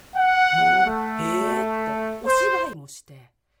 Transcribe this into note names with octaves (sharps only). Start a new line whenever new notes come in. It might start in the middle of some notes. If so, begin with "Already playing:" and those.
F#5
A3
C5